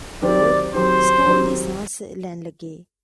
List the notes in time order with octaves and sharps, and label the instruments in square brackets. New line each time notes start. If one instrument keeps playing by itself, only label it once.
[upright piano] D#3 F#3 C4 G4 [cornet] D5
[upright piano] D#3 F#3 C4 G4 [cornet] C5
[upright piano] D#3 F#3 C4 G4